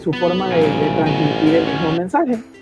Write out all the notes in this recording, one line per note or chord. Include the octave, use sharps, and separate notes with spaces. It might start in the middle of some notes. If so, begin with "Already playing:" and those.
B1 B3
A1 E2 G#2 F5 G#5
D#4 F#4
C#4